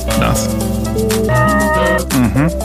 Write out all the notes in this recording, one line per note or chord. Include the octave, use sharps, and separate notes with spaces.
A2 C#5
A3
B2 A4 D#5 A5 A#5
G#3 B3 C#4
F#3 B4 C5